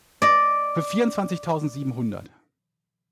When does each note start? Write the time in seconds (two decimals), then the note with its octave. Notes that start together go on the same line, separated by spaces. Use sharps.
0.22 D5 D#5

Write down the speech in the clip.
Für 24.700.